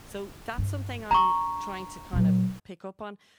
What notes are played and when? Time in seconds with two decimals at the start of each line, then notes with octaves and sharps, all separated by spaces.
0.58 G2
1.11 D4 A#5 C#6
2.13 A#2 F#3